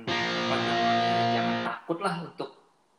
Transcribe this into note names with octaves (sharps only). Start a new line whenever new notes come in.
F3 A#3